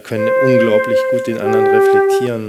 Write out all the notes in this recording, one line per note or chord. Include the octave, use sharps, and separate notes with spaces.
C5
G4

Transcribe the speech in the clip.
können unglaublich gut den anderen reflektieren.